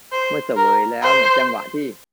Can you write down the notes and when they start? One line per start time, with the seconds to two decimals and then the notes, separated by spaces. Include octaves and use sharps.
0.12 C5
0.57 A#4
1.02 C5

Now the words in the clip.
เมื่อเสวยแล้วเนี่ย จังหวะที่